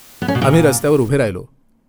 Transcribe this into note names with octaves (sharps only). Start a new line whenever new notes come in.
B3
C#4
B2
A#2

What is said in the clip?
आम्ही रस्त्यावर उभे राहिलो.